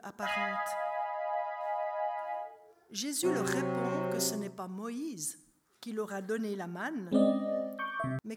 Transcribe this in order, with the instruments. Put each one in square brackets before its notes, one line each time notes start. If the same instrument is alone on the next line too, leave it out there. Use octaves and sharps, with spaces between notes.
[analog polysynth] D#5 F5 G#5 B5
[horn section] C3 F#3
[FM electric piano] G#3 C4 C#4 D5 D#5
C#6 D6 G6
C3 E5